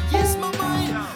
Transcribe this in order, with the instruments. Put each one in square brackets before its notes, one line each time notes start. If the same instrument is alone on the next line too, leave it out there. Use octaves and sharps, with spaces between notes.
[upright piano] G4
D2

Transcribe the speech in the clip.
it's my mind,